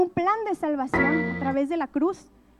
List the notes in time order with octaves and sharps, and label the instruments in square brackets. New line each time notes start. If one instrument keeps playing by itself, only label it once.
[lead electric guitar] F2 [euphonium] A#3 [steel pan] E4 A#4 C#5 [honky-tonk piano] B6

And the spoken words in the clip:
un plan de salvación a través de la cruz,